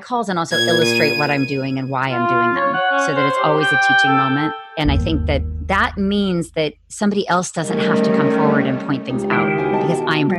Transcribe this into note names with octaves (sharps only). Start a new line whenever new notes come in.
A#2 G#6
D#7
F4
C#5
F#5
C#4
C5
G4
G5
A4
G1 D#2
D#3 G3 A3 C#4
C#2 D#4 G4
D#3 E4 G5
B2 C5 G#5
D#5 A5